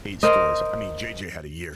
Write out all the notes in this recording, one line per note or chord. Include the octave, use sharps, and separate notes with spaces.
A#4 C5 D#5